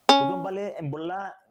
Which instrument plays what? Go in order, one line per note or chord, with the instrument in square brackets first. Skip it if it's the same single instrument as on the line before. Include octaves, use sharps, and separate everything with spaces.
[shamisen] C#4